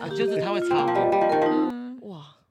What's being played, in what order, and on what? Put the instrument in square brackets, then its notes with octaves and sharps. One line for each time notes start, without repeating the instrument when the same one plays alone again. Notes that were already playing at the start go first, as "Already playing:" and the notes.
Already playing: [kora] A#3
[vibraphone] G4
D#5
F4
F4
[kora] C4
[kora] A#3 [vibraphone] F4
[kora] F3
[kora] G3 [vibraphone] D#5
[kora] G3 [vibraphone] D#5
[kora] F3
[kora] D#3 [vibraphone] A#4
[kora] F3 [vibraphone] D#4